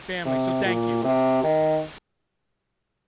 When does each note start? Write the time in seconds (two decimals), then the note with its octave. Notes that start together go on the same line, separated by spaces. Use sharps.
0.25 C3
0.65 A#2
1.04 C3
1.44 D#3